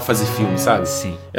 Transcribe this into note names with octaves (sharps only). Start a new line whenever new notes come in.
B2
B2
C#3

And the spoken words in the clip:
fazer filme, sabe? Sim. Eu